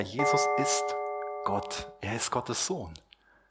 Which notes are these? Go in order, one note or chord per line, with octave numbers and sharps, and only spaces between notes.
G#4 D5 F#5 A5 D6 C7